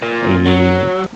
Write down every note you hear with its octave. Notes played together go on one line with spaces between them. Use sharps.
A#2
F#3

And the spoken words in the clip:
e